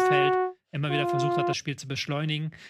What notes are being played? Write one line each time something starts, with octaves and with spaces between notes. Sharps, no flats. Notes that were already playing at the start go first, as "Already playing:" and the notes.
Already playing: F#4
F4